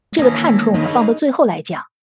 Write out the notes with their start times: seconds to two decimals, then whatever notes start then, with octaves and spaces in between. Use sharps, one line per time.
0.19 F2 D#3 E3 A#3 C#4 D4 D#6
0.74 G2 C#3 D#4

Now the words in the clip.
这个探春我们放到最后来讲。